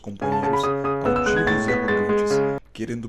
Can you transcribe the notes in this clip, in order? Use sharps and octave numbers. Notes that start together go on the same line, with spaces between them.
C#3 G#5
A5
C#3 A5
B5
C#3 D#6
C#3 D#6
B3 E6
E6
G#3 F#6
G#6
A2 A6
B3 B6
G#3 A6
G#3
C#3